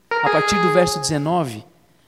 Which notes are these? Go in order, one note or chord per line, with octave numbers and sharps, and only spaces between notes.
A#4
G#4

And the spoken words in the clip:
a partir do verso 19,